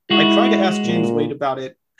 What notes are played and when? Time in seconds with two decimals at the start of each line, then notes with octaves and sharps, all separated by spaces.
0.10 G#3 E4 F#4
0.84 A#2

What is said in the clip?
I tried to ask James Wade about it